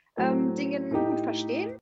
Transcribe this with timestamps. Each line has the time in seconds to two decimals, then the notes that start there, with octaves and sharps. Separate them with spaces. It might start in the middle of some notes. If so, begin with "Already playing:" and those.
0.17 A2 F#3 A3 C4
0.91 A2 A3 D#4 G4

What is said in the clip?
ähm, Dingen gut verstehen.